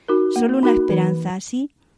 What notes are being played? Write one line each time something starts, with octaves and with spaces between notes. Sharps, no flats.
D#4 F#4 A#4
A#3
D#4 F#4 A#4
E3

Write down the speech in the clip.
Solo una esperanza así